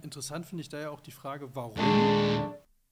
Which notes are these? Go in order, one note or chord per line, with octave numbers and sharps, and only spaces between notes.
D#2 A#2 G#3 A3 D4 G#4